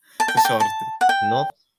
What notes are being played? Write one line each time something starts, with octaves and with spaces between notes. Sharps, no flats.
A5
G5
A5
G5
A5
F#5
G5